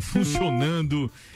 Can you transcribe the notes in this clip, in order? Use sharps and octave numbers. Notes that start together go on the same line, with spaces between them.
B3
D3
F4